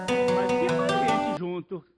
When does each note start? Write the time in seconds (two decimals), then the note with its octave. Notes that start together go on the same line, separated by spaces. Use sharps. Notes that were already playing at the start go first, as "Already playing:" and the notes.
Already playing: F#3 D4
0.08 B3
0.28 F#3
0.49 B3
0.69 E3
0.89 G4
1.08 D4